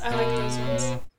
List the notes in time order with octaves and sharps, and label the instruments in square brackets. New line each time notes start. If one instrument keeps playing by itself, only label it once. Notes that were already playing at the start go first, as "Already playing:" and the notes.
[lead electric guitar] B2 [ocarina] A#4
[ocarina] C#5
C5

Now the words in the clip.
I like those ones.